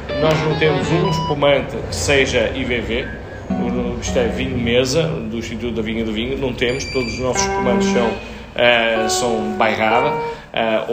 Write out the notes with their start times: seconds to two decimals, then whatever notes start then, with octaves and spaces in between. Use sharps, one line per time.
0.10 D5
0.24 C4 F4
0.51 G#4
0.65 F#4 C#5
0.83 F3 A4
1.05 B5
3.02 G6 G#6
3.50 F#3 G3 B3 E5 F#5
4.07 D2 F#3 G#4 D#5 F#5 A#6
6.69 D7
7.35 G3
8.96 F#4
9.91 A#4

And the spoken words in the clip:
nós não temos um espumante que seja IVV, isto é vinho mesa, do Instituto da Vinha do Vinho, não temos, todos os nossos espumantes são, uh, são bairrada uh,